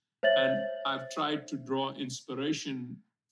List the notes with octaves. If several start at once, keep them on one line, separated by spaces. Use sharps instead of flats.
C5 C#5 E5 A6 F#7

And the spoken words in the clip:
And I've tried to draw inspiration,